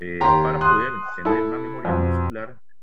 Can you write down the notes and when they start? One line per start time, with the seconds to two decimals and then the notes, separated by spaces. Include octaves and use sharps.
0.20 D#2 G4 A#5 C6
0.61 C6 D#6 F#6
1.25 E4 A4
1.85 F2 B2